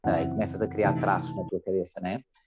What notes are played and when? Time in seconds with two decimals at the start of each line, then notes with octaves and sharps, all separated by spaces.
0.04 F#2 C#3 E3 C4 E4 F#5
0.84 C3 E3 A3 D#4 A5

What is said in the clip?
tem, começas a criar traços na tua cabeça, né?